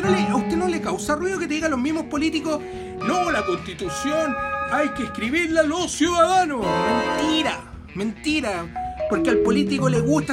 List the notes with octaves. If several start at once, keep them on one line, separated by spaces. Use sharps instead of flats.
G3 G#3
A#3 F#4
D5 D#6
C#5 G#5 D#6
F2 D#4 A4 C5 C#5 F5 B5
F#5
D#5
E4
G#4
G3
D#3
A#4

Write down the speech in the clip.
no le, ¿A usted no le causa ruido que te digan los mismos políticos? No, la constitución hay que escribirla a los ciudadanos. Mentira, mentira porque al político le gusta